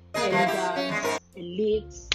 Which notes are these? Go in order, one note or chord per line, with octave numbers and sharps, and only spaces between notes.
A#3 G#4 D#5
E3 F3 A#3
E4 G4
C#4
E2 G#3
G#2 A#4